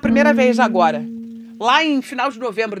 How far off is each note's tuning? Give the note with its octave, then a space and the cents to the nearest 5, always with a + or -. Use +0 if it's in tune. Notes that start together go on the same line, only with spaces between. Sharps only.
A#3 -30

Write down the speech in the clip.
primeira vez agora. Lá em final de novembro,